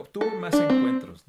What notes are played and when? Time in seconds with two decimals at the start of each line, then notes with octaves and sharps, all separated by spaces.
0.21 A4
0.53 D4
0.70 C4